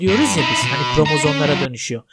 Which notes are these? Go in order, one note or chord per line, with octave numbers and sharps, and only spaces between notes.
G2
D#4 E4
B2
D#5 A#5
C#4
F#3 F4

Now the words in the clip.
diyoruz ya biz. Hani kromozomlara dönüşüyor.